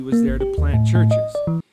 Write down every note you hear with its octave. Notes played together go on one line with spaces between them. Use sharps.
A#3
G#1
G4
D#2
A2
A2
D#5
D5
E3